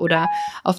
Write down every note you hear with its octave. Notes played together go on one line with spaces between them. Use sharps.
A6
B5
G#5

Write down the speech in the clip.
oder auf